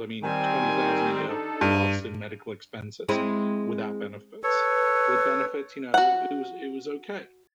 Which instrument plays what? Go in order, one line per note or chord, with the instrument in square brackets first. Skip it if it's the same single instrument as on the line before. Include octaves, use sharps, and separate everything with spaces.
[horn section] D#3 G3 C4 [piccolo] G#5
[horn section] D4 D#4 A4
[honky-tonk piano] G2 [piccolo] D#7
[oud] G#3 C4 E4
[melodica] A4 C#5 [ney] B4
[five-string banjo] F#4 F#5